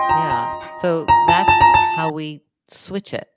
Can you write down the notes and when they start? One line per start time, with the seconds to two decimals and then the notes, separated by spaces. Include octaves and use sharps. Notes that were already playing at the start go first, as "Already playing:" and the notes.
Already playing: D#5 G5 C6
0.09 A#5
0.30 A#5
1.08 A#5
1.28 A5
1.48 A5
1.61 A#5
1.74 A5